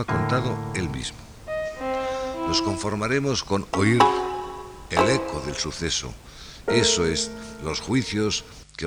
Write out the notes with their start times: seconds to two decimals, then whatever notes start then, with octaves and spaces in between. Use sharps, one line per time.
0.08 A2 D3 A#3 G#5
1.48 D#5
1.78 C4
2.35 E4
3.74 C#4
4.00 F#4 G#4 B5
4.97 G#3 E4 C5
6.68 A3 A#4